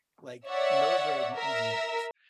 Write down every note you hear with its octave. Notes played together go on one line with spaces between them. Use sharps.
C#5 D5 E5 F#5
A#4 E5